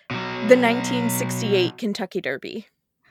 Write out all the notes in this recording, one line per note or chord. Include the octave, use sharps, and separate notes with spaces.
B2 F#3